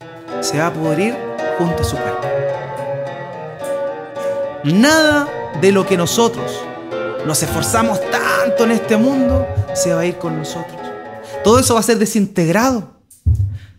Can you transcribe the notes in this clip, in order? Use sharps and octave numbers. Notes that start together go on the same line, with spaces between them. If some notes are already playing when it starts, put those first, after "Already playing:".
E3
G3 B3 E4
E3
G3 B3 E4
A#3
D#4 F#4 A#4
A#3
D#4 F#4 A#4
C#3
F3 A3
C#3
F3 A3
D#3
F#3 A#3 D4
D#3
F#3 A#3 D4
D3
F3 A#3
D3
F3 A#3
B2
G#3 B3 D4
B2
G#3 B3 D4
E3
A3 C4 F4
E3
A3 C4 F4
F#3
A#3 D#4 G4
F#3
A#3 D#4 G4
C#3
F#3 A#3
C#3
F#3 A#3
F3
G#3 B3 E4
F3
G#3 B3 E4
A2
G#3 C#4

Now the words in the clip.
Se va a pudrir junto a su cuerpo. Nada de lo que nosotros nos esforzamos tanto en este mundo, se va a ir con nosotros. Todo eso va a ser desintegrado.